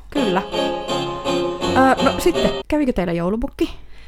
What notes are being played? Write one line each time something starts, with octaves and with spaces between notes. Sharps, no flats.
F3 G#3 C#4
F3 G#3 C#4
C#3 F3 C4 F4
C#3 F3 C4 F4
F#2 F3 C4 F#4
F#2 F3 C4 F#4
C3 F#3 A#3 D#4